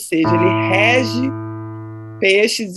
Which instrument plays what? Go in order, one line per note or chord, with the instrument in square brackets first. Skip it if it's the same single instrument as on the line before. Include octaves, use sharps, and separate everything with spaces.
[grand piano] A2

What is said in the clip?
seja, ele rege peixes